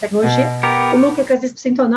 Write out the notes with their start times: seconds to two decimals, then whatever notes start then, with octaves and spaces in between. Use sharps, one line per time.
0.24 B2
0.63 B3 G4 A#4